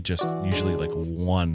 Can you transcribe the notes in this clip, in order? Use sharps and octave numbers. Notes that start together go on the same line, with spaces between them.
E3 F#4 D5
G#3 D4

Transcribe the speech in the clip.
just usually like one